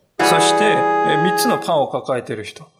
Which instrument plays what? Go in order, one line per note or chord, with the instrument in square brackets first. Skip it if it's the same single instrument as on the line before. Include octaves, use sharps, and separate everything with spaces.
[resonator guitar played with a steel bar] E3 G3 F#4 [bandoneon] G#4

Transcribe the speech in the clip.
そして、三つのパンを抱えている人。